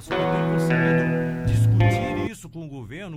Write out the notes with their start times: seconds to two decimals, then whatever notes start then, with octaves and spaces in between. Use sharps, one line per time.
0.11 E2 E3 F#3 F#5
0.70 B2
1.44 A2 C#4
1.80 G2 F3 D4